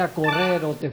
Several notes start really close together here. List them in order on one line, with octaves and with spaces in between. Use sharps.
A5 D6 F#6